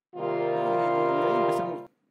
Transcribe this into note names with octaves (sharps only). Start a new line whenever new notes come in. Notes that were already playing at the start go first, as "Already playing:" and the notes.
C3 D#3 G3 A#3 F4